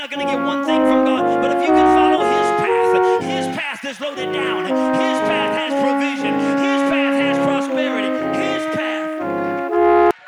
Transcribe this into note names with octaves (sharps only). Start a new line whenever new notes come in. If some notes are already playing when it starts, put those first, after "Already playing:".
F#2 F3 A#3 C#4
C4 D#4
G#2 D#3 A#3 C#4 F4
D#4 F#4
F#2 C#3 F#3 A#3 F4 G#4
F#4 A#4
G#2 F3 C4
G#2 D#3 F#3 D#4 F#4
C4 D#4
D#2 C#3 G#3 C4
C#4
G#2 D#3 G#3 C4 C#4
C#2 C#3 F3
C4 D#4
F2 C#3 F3 C4
G#1 G#2 F3 C#4 F4
F4 G#4